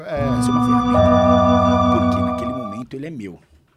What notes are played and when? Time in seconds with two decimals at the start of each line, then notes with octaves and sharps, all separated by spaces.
0.16 C2 A#2 B3 D6
0.94 E2 G2 F#3 D#5 E5 G5